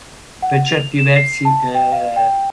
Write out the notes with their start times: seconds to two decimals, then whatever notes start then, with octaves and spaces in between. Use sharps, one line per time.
0.42 F#5
0.66 F7
0.99 E7
1.16 C7
1.45 A5
1.75 G5
1.92 F5
2.16 G5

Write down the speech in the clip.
per certi versi eh,